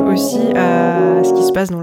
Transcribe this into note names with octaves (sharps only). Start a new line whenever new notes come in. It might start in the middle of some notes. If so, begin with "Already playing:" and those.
Already playing: G#2 E3 G#3 C#4
C#3 E3 G3 B3
D3 F#3 A#3 C#4 F#4